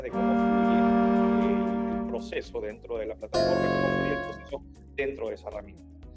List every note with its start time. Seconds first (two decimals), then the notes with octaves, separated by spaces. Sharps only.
0.11 G3 A#3
3.34 F#1 F4 C5 C#5 D#5 E5